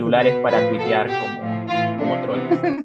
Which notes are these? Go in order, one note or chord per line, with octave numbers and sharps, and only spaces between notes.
B2 B4
A2 F3 B4
B2 A4
B2 G4
A2 F3
A2 E3 F4
C3 F3 D4
C3 E3 B3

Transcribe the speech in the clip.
celulares para tuitear como, como troles.